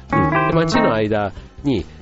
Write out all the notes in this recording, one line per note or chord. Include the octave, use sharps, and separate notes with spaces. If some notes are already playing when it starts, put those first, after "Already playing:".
D#3 C#4
E4 G4 C5
E3
A3 C4 D#4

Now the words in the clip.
うん。で、街の間に、